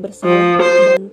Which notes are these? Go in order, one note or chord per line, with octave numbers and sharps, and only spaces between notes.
F3
C5